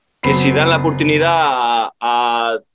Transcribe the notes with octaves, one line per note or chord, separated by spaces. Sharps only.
F#1 F#3 B3 C4 B5 C7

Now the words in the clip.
que si dan la oportunidad a, a,